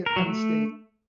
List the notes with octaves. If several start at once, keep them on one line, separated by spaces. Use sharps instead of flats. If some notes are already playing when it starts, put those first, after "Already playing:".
A#4
F#3
A3